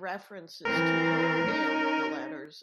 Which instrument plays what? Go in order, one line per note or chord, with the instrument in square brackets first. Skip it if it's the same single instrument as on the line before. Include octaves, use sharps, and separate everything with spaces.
[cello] E3 C4 [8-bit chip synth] A#4
[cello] C#4 D#4